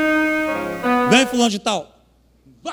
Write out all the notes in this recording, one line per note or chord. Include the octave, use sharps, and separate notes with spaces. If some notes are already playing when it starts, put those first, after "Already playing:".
Already playing: D#4
G#2 F3 C#4
B3